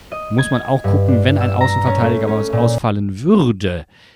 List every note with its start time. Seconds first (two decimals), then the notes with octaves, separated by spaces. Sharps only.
0.12 D#5
0.38 G#6
0.84 G2
1.08 D4
1.41 E6
1.61 A#5
1.87 C#4
2.01 A3
2.27 C#4
2.53 A#2